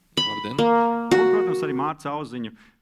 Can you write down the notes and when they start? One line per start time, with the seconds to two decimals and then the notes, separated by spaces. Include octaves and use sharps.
0.17 B5
0.58 A#3
1.11 F#4